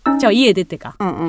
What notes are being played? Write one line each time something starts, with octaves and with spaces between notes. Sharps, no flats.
C#4 D#4 E6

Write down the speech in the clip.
じゃあ家出てか、うんうん。